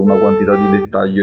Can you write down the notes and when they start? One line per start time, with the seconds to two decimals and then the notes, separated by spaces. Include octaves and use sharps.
0.05 A4
0.48 G4